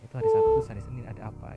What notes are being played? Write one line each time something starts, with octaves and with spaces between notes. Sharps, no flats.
A4